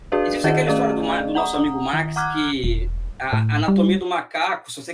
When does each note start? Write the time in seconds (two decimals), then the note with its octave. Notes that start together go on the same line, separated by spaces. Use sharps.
0.12 D4 F#4 G#4 B4 D5 F5
0.44 D#3 F#4 G#4 D#5 F#5
0.67 A3 C#4 G#4 D5 D#5 F5
1.35 F#5 A#5 D#6
1.93 D#3
2.16 F#5 A#5 D6 F6 F#6 G#6
2.64 E1
3.33 A2
3.68 G3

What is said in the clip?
Existe aquela história do, do nosso amigo Marx que a anatomia do macaco, se você